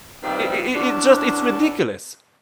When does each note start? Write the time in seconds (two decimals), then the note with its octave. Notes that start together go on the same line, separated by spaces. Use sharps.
0.22 G2 D#3 F3 G3 B3 C4
0.74 E2 B3 C#4 D4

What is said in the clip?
It, it, it just, it's ridiculous.